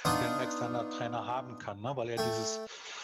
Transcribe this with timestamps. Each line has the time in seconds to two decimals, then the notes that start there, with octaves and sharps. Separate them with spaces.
0.05 B3 D4 D#4 F4 F#5
2.17 A3 G5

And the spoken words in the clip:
den ein externer Trainer haben kann, ne? weil er dieses,